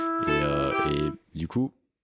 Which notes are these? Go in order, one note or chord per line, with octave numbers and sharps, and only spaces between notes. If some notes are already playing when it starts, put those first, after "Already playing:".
Already playing: E4
A4
G4